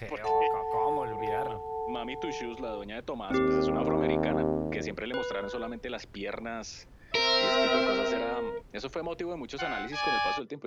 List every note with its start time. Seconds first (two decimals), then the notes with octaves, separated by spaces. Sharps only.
0.24 A4 F#5 A5
3.30 D#2 C4 G4
5.14 B4
7.15 C4 A#4 E5
9.59 C4 F4 F#5
9.93 D5 G#5